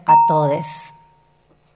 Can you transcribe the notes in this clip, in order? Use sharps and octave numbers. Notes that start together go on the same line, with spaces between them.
A#5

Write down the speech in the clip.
a todes.